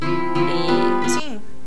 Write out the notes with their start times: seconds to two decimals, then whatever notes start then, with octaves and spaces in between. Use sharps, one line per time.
0.02 F3 C4 E4
0.35 F3 C4 E4
0.68 G3 B3 F4 B4
1.02 B3 F4 B4